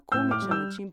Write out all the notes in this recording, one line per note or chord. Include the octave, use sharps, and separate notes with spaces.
A2 E6 G6
D6 F6
G3
E6 G6